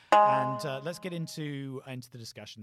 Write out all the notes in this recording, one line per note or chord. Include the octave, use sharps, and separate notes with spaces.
G#3